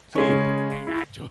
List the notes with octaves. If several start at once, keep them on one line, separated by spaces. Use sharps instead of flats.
C#3 G#3 C#4
E4